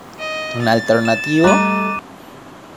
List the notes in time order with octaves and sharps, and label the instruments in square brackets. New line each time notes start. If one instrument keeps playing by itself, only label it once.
[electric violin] D#5
A6
[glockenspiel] E7
[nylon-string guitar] G3 A3 [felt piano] D#5 A#5 F#6 [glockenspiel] D6 D#7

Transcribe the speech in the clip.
un alternativo,